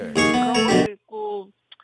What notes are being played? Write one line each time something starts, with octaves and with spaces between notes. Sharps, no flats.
D#2 G#4 C#5 C#6
B3
A3 C#5
F#2 B2 D4 G4